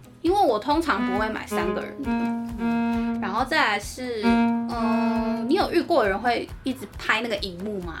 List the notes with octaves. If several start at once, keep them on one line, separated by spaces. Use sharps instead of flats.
B3
G#3
A#3
A#3
A#3
A#3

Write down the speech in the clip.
因为我通常不会买三个人的，嗯，然后再来是，嗯、你有遇过有人会一直拍那个荧幕吗？